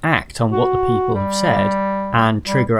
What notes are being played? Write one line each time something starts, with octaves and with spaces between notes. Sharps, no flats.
F#4
G3
G3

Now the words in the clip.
act on what the people have said and trigger